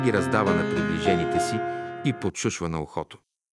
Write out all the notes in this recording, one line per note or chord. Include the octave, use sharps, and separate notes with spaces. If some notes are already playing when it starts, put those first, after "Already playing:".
Already playing: C3 F4
C3
G#3
G#3
F4
F4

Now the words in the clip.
ги раздава на приближените си и подшушва на ухото.